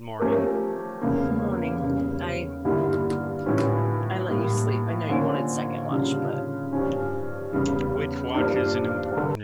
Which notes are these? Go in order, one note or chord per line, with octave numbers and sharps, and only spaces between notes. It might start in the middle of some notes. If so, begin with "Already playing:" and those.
F3 A3 C#4 G4 A#4
E2 C#3 G3 A#3
E2 C#3 G3
G2 D3 G3 A#3 E4
A2 E3 G3 C#4 F4
A2 G3 A#3
D3 F3 A#3 C#4
C#3 G3 D4 F4
G2 F3 C#4
E2 C#3 G3
G2 F3 A#3 D4
D3 G3 D4 A4